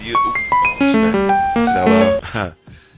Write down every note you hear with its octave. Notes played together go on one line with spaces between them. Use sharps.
C#6
C7
B5
D#7
C#4
A3
G3
G5
A#3
F#5
A3
C#5